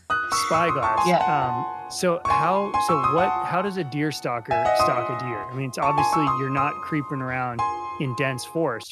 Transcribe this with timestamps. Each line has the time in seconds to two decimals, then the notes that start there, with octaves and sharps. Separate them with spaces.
0.10 D#6 F#6
0.32 C#6 E6
0.53 C#6 E6
0.68 C6 D#6
0.83 A5 C#6
0.97 G#5 C6
1.20 F#5 A5
1.41 F#5 A5
2.25 C#6
2.30 G#5 C6
2.74 G#5 C6
2.89 C#6 E6
3.03 C6 D#6
3.18 F#5 A5
4.51 E5 G#5
4.65 D#5 F#5
4.80 C6 D#6
5.82 A5 C#6
5.98 G#5 C6
6.12 C#6 E6
6.27 C6 D#6
6.57 C6 D#6
7.59 G#5 C6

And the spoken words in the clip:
spyglass. Yeah. Um, so how so what how does a deer stalker stalk a deer? I mean, it's obviously you're not creeping around in dense forest.